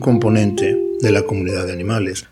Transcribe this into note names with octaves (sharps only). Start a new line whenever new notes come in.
F4
F4
F4
G4
A4
C5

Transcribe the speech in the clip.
componente de la comunidad de animales